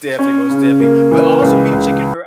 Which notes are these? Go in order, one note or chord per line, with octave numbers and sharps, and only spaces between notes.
C#4
C#3
A#3
E3
C#2
C#2